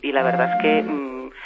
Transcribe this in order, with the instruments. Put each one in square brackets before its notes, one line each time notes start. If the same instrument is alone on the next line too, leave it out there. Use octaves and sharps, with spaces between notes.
[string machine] F3 D4 [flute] F5
[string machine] F#3 A3